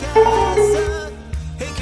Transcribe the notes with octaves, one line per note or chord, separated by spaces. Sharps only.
A4
A#5
G4
F#4
G#4